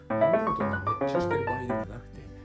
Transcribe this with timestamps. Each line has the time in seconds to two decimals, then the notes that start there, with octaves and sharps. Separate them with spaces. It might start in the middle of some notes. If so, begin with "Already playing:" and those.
0.10 A2
0.21 E4
0.33 A3
0.47 C#6
0.60 C#2
0.73 F#6
0.87 D6
1.01 C#3
1.15 F3
1.31 A#4
1.47 A5
1.69 A2